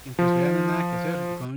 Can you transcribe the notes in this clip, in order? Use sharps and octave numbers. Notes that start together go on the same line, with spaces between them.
F3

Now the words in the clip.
entre ciudad no hay nada que hacer. Y cuando